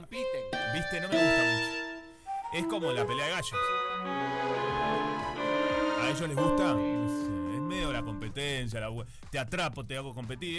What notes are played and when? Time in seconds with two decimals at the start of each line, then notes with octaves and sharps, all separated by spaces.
0.12 C5
0.53 D5 G5
1.12 E4 A#4 A5
2.27 G5
2.44 A#5
2.57 E4
2.81 B4
2.96 G#4
3.08 C6
3.51 F#3 B4 D#6
4.04 C3 C#4 G#4 B4
4.53 D3 A3 F4 G#5
4.95 B5
5.35 D4 D#4 C5 F6
6.37 D4 C5